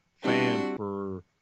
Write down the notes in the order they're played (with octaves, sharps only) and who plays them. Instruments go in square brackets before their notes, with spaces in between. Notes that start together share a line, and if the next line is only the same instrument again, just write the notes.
[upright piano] G3 C4 E4 [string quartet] D4 F#4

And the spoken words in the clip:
fan for